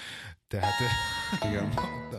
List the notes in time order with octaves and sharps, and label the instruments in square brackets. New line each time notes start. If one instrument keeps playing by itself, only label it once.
[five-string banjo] G#5 [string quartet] A#5 F6 G#6
[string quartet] D#2 [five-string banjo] A3
[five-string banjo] B4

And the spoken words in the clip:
Tehát Igen.